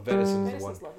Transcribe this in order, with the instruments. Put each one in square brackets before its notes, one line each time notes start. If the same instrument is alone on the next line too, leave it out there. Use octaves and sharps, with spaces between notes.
[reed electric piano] G3